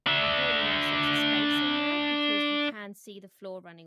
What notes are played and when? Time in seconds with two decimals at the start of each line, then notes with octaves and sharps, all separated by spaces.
0.07 D4 E5